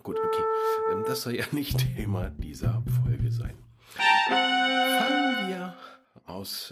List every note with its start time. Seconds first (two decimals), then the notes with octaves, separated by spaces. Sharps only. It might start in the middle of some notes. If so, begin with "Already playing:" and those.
0.12 A4
1.70 C3
1.85 F3
1.99 G#2
2.22 D2
2.39 C4
2.63 A#2
2.87 B2
3.06 A#2
3.19 A#2
3.44 E4
3.99 G5 A5 A#5
4.28 C4 F#5